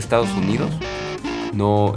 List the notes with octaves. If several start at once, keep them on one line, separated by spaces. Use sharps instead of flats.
G3
D#3 G3
F#4 D5
D4 F4